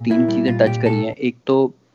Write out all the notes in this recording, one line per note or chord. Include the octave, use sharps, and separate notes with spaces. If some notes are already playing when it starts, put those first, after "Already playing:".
Already playing: A#2
A#3 E4
G3
A#2 F4
A#2 G4
A#2 A4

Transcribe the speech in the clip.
तीन चीजें टच करी हैं एक तो